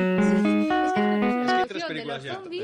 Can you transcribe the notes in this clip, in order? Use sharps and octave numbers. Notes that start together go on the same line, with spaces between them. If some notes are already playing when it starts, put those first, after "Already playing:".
Already playing: F#3
G#3
D#4
F#4
G#3
B3
F#4